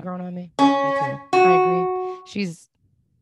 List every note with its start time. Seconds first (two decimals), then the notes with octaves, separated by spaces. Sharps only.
0.59 C#4
1.33 F#4